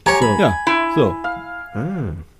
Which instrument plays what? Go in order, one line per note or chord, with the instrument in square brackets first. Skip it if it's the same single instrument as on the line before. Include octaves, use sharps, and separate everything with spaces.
[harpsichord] G4 C#5 [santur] G#5 [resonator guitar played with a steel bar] A#5
[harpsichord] B5
[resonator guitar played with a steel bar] E4
[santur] F5